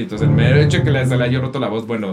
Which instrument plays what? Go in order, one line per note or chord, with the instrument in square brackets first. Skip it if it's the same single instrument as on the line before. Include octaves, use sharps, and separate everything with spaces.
[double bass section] A1 F#2 A2 D3 F3
F2 C3